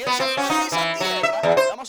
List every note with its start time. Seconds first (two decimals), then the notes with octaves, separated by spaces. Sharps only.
0.07 B3
0.20 C4
0.37 C#4
0.50 D#4
0.72 E3
1.01 F#3
1.23 E5
1.43 E2
1.57 C5